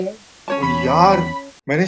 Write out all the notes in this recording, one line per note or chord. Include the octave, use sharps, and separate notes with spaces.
C#4 C#5 A5
E2 B5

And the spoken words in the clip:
हैं। ओ यार मैंने